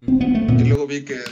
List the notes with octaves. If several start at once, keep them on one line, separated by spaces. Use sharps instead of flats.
C4
B3
A3
A#2 B3